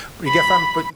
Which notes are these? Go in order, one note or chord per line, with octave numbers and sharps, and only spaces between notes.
B5